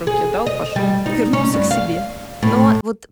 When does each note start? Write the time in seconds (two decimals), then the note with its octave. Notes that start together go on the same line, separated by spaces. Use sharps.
0.07 G#4
0.46 D#5
0.76 G3
1.06 D#4
1.33 C#4
1.54 G2
1.71 F5
2.43 A2